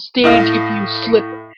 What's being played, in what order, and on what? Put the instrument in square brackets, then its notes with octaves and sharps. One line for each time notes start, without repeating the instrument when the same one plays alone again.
[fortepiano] A2 D#5 F5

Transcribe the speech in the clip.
stage if you slip